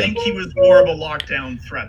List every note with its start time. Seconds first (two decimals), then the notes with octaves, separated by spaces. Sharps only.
0.16 A#4
0.55 A#2 F3 C#5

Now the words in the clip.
think he was more of a lockdown threat.